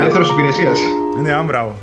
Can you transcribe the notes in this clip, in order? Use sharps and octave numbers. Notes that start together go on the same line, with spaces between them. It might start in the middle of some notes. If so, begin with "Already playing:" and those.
Already playing: A#3 F4 G#4
D6
A#5
D4 F4 G#4 A#5
A#5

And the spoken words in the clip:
Ελεύθερος υπηρεσίας. Ναι, άμπραο.